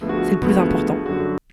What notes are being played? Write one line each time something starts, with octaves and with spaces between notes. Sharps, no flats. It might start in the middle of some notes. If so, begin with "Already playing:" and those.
Already playing: D2 D3 F3 G#3 B3
F#4
D2 D3 F3 G#3 B3
F#2 D3 G3 F#4